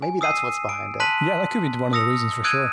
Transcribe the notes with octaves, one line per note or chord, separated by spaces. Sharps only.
G#5
D#6 E6 C7 D#7
D7
A5 C6 F#6 B6 D#7 F#7
D#6 E6 A#6 C#7 F7
D#6 E6 F#6 G#6 D7 D#7